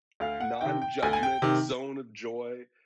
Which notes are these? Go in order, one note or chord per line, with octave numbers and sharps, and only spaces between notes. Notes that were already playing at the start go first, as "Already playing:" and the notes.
D2 F5
F#5
C3 D#3 G5
G5
D2 G#5
G#5
G5
C3 D#3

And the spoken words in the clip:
non-judgment zone of joy